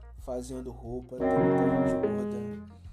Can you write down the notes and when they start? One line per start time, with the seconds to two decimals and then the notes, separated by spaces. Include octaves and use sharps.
1.20 F#2 D#3 C4
1.36 C#3 F#3
2.03 G#3